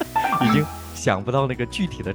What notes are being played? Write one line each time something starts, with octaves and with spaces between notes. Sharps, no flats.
A5
G5
D6
G5
E6